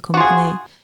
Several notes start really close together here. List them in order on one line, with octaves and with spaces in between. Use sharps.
F#4 F4 G#4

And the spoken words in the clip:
company.